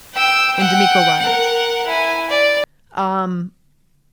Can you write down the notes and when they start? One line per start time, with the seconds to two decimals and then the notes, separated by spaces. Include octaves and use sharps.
0.14 G5 E6
0.55 F#5 G5
1.20 A#4 F#5
1.86 E4 G#5
2.29 D5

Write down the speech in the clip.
in DeMeco Ryans. Um,